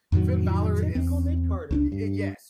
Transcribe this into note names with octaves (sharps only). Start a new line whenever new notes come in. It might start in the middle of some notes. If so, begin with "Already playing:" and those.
F2 A2 D#3 F#3
E2 C4
C#2 C#4 D4
G2